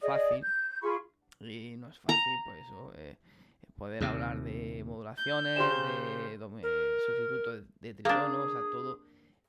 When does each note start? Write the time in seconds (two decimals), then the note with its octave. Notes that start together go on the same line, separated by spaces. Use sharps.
0.01 G#4 D5 D#5 D#6
0.42 G6
0.82 F4 G#4 B5 C#6
2.09 A#5
4.00 D#2 C3
5.18 G6
5.56 C#3 G4 C5 C6 E7
6.63 A#4
8.05 A#3 D4 G#4